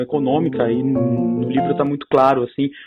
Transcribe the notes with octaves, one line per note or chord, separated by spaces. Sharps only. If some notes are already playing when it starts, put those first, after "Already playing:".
A3
C3
A3
C3
A#2 C#5
F3
A3
F3 F5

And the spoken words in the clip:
econômica, e no livro está muito claro, assim...